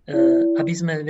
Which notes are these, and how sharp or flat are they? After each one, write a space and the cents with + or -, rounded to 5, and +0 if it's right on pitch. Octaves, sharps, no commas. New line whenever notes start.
E4 +20 D5 -35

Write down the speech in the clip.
aby, sme,